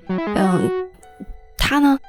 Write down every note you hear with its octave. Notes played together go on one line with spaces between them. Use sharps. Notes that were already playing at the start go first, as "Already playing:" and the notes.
F#3
E4
G#3
D#4
F#4